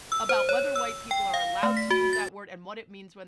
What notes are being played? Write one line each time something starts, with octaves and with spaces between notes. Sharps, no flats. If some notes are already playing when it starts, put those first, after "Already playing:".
E6
C5
C#5
E6
G5
F5
A3
B6
F#4
A6